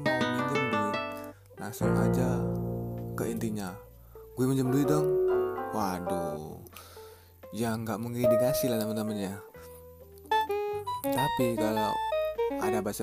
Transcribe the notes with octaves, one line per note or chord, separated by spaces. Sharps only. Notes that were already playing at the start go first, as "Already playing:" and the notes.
D#4
B3
D4
A4
D4
E5
A#1 F3 A#3
A#3 F#4
F#3 D#5
A3 B3 E4 F5
C4
G3 D5
D#5
A5
G#4
B5
C#4
A#5
C5
D#4
A5
D#5
A#4
C#4
F#4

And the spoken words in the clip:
mau minjem duit, langsung aja ke intinya gue minjem duit dong. Waduh. Ya nggak mungkin dikasih lah teman-teman ya tapi kalau ada bahasa